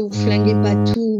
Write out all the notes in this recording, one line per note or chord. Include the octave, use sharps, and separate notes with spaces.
G#2